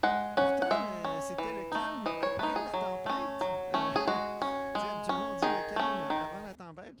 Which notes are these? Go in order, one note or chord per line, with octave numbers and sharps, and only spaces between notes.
G#3 F#5
C#4 F#5
F#5
G#3 E5
C#4
E3
A3 D#4
E3 D#5
C#5
A3 D#4 B4
G#4
F#3
A3 C#4
F#3
A3 C#4
G#4
G#3 F#4
C#4
G#3
C#4
D#3 G#4
A3 C#4
D#3